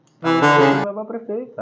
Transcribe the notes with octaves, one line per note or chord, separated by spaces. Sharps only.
E3
D3
C#3